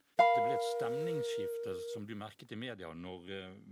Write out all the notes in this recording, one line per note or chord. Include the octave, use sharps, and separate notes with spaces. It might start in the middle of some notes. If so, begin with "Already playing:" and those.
A#4 F5 B5